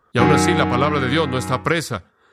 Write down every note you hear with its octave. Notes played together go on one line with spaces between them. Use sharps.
F#2 D#3 F#3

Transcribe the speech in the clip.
Y aún así la palabra de Dios no está presa.